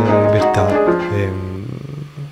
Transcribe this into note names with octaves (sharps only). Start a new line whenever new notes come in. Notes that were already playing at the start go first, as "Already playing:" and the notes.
Already playing: A#2
G#3 D#4
G#3
D#4 F#4
G#3
D4 G#4
F3